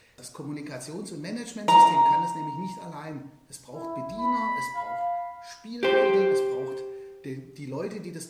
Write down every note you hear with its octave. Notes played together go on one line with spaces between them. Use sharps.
A#5
E4
B5
F5
G4 C5